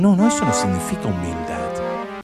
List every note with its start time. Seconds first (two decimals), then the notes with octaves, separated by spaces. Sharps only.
0.19 G#3 D4
0.46 B3
0.73 E3
0.99 C#3
1.26 G3 A#3
1.53 F3
1.79 G#3 A#3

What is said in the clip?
No, no, eso no significa humildad.